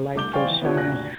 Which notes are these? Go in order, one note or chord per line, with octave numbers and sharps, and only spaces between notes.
C2 A3 D4 D6 G6 G7
C5 D5 F5 G5 G#5 C#6
E3
B3 D4 E4 F4 G4 C#5
F1 A#1 F#4 G#5 F#6 A#6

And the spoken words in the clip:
light so shine.